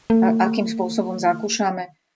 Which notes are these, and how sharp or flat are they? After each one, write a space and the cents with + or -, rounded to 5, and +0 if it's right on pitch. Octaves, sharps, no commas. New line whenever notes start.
A3 +45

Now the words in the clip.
a akým spôsobom zakúšame